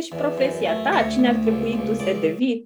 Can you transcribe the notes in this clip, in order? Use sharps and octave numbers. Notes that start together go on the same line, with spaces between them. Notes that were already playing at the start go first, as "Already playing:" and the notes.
E2
F#2
A3
D2 C#5
D2
C#2
C#2
C#2 D5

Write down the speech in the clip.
și profesia ta, cine ar trebui tu să devii.